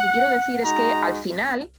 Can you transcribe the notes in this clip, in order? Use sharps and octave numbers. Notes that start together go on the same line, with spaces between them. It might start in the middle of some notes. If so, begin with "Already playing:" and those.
Already playing: F#5
G#3 D#4 F#4 A#5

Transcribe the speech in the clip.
que quiero decir es que al final,